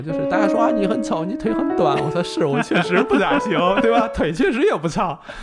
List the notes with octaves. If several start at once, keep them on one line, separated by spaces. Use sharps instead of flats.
C#4
D#4
D#4
E4
F#4
A4
A4
B4
B4
C#5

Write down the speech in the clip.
就是大家说啊，你很丑，你腿很短。我说是我确实不咋行， 对吧？腿确实也不长，